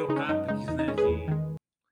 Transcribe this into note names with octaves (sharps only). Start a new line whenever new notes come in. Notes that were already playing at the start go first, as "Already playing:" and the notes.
Already playing: G#4 B4
C#3 G#3 D#4
C#4
F#2 D#4
C#3 G#3 D#4
E2 D#4
D#4
D#3 G#3 C#4
G#4 B4
E2
D#3 G#3